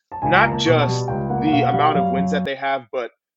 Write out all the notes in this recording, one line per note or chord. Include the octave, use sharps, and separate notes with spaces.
A5
C#2 G#5
A#3 A#5
A5
B2
A5
G3
C#2 G5
A#3 F#5
F#5
B2 F5
F#5
G3 F5
F#2 F5
F#2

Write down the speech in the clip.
not just the amount of wins that they have, but